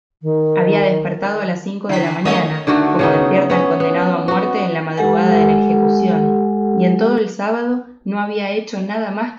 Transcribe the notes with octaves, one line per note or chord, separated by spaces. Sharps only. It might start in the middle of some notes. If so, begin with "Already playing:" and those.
D#3
D3 E4 B6
D#3 A3 A#3 C#4 C#5 D#5
D3 D#3 A3 F#4
C#3 B3 D#4
B3 C#4
B3
B3 F#4
G#3 G4 A4 F#5 G#5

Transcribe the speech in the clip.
Había despertado a las cinco de la mañana, como despierta el condenado a muerte en la madrugada de la ejecución, y en todo el sábado no había hecho nada más